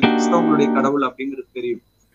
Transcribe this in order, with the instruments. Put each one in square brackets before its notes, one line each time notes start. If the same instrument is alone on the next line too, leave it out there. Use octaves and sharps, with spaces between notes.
[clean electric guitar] A#3 D4 D#4 F#4 G4